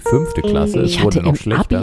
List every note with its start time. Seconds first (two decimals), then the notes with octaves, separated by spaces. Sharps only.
0.06 A#4
0.44 G#3
0.74 F3